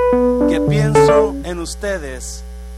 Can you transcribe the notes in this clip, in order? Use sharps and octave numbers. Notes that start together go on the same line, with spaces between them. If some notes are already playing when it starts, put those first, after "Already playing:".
Already playing: B4
B3
D4
D3
C#4 A4
D5